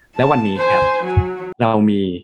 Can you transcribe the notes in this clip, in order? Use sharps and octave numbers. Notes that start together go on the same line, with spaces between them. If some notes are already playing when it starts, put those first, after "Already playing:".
A5
C5 G#5
F#3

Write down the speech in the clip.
และวันนี้ครับเรามี